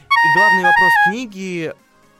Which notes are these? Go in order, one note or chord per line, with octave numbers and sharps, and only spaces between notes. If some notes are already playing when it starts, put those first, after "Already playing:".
C#6
A#5
A#5
G#5
A#5
G#5